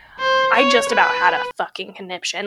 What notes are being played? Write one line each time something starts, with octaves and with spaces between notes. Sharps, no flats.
C5
C#5
B4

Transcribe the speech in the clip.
I just about had a fucking conniption.